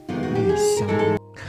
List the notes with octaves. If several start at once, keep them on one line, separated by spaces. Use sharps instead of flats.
F2 C3 D#3 G#3 B3 F4
F#4
G4
G#4
A#4
G#2 E3 G#3 A4
A4